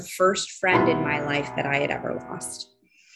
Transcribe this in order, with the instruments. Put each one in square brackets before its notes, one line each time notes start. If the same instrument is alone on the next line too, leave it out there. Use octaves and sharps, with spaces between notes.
[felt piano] C2 B2 B3 E4 C6